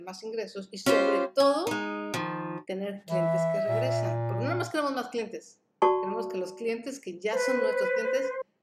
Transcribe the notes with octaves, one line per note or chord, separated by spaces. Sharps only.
C#4 F4 G4 B4 C5
G#5
G#3 D#4
D#3 F3
E3 E5
A#2
F#4 D5 A5 C#6
B4 C5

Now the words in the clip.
más ingresos y sobre todo tener clientes que regresan. Porque no más queremos más clientes, queremos que los clientes que ya son nuestros clientes